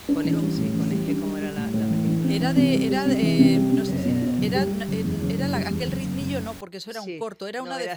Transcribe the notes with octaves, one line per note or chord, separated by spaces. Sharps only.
D4
A1
G3
A2
A1
G3
D4
G3
G3
A2
A2
E3
E3
C4
E3
C3
G3
G3
C3
E3
C3
G3
C3
F#1
B2
B2
F#1
G3
G3
F#1
E2
F#1
F#1
G3
E2
F#1
F#1
F#1